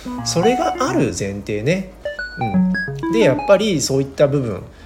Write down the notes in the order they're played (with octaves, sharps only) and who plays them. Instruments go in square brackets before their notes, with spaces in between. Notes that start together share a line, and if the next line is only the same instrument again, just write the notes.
[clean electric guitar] B3
A#2
F#5
F#5
F4
C3
[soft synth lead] D5
F#6
G5
F#3
G#6
C#3
E4
D4
G#5